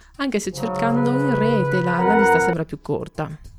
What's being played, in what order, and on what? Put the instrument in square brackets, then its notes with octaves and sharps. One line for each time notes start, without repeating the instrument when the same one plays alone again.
[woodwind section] G#2 C#3 [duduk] F#3
[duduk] B4
[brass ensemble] F2 A#4 F#5 [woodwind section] A#5